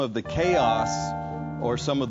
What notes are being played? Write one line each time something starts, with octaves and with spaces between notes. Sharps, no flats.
D#2 D5
D5 F5
G5
D#3 A#3 D4 F5 A5
F5 A5
D#2
D#3 A#3 D4
D2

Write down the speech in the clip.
of the chaos or some of